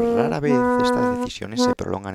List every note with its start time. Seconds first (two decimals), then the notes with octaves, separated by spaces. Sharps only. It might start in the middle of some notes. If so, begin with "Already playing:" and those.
Already playing: A#3
0.46 B3
1.56 B3